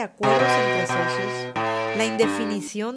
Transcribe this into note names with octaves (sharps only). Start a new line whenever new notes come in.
C3
B2
B2
A2
G2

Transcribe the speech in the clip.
acuerdos entre socios, la indefinición